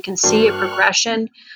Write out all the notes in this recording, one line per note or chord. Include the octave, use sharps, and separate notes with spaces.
G2 A#3 C4 F#4 C#6 F6 F#6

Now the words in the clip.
can see a progression.